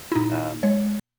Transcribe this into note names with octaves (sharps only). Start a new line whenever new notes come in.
E4
A#2 D#4
G#3 C#5